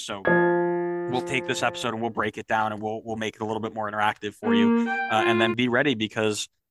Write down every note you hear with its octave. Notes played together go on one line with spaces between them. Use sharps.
F3 G#6
A#3
G5
F4